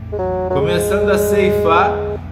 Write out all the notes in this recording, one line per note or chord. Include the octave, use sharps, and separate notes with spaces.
G#3
F#3
F#3
G#3
G#3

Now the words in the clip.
começando a ceifar